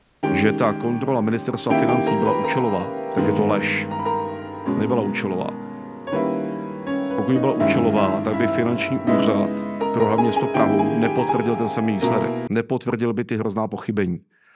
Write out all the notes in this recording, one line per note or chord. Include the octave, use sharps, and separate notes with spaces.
D#3 G#3 C#4 G4 G5
D#3 A#3 C#4 E4 G4 G5
G4 G5
A#4 A#5
B4 B5
A#4 A#5
G2 D#3 G#3 B3
A#5
B5
A#4 A#5
B2 G#3 C#4
C#5
D#3 G3 A#3 C#4 E4 B4
C#4 C#5
B4
D#4 D#5
G2 D#3 G#3 C#4 E4 E5
E4 E5
E4 E5
C#3 G#3 B3 D#4 E4 D#5
A#4 A#5
A#4 A#5
G#4 G#5
G#4 G#5
D#3 A#3 C#4 E4 G4 G5
G#4 G#5
G4 G5
A#5
G#4 G#5
B2 A#3 E4 A#4 A#5